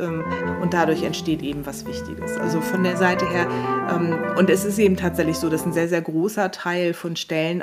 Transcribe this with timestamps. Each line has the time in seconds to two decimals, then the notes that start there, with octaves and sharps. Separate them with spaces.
0.08 F2 B4
0.20 C5
0.26 F2
0.32 B4
0.43 F2 A4
0.61 E3
0.80 G3 F4
0.97 F2 G4
1.15 F3
1.33 D3
1.51 D2
1.69 A3
1.86 E2 B4
2.04 E3
2.22 A3 B4
2.39 A3 A4
2.57 B3 B4
2.75 B2 C5
2.88 E5
2.93 G3 D5
3.05 D5
3.11 F2
3.17 C5
3.28 B2 B4
3.42 G4
3.46 B3 A4
3.64 C4 G4
3.82 G3 F4
4.00 A2 B4
4.12 B4
4.18 E3
4.23 D5
4.36 G3
4.54 F2
4.71 E2
4.89 E2
5.06 C4 E5
5.25 C4 C5
5.42 C2 A4
5.60 C2 G4